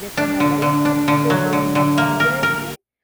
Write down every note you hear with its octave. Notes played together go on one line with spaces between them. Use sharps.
D4
D3
D3
D4
D3
F#3
D3
D3
A#3
A#4
A#4